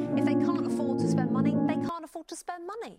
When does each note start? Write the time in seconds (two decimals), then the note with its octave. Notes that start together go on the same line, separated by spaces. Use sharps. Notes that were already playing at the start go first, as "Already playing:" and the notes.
Already playing: A#2 D4
0.12 A#2 C#4
0.41 A#2
0.68 A#2 A#3
0.83 C#4
0.97 A2 E3
1.25 A2 E3 A#3
1.35 C#4
1.45 D4
1.54 A#2 C#4